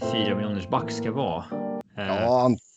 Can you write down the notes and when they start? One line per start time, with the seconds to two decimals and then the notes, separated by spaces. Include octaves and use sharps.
0.01 A#2 A3 C4 C5
0.76 A2 E3 A#3
1.51 D3 G3 A#3 D5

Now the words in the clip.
4 miljoners back ska vara? Eh, Ja, antar